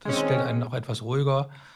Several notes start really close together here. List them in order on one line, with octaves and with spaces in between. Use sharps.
G#3 C#4 C4 D#3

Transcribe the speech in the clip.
Das stellt einen auch etwas ruhiger.